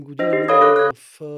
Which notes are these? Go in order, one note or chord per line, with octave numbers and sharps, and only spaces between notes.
D4 C5 D#5 A#6
G4
A4 C#5 F5 B5 D#6 G#6
A4 D6 F#6
F#6 G#6